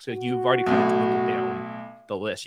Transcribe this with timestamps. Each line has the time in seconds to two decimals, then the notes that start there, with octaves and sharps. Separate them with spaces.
0.10 F#4
0.66 B1 A2